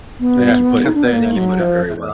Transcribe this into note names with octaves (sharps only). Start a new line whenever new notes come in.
B3
D#4
D4
B3
A#3
F#3
F3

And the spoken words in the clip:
I Yeah, think you put can't it. I think you put it better very well.